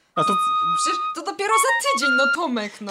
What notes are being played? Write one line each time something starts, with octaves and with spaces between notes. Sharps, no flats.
D#6
C#6
A#5
C#6
F6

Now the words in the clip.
A to Przecież to dopiero za tydzień, no Tomek, no.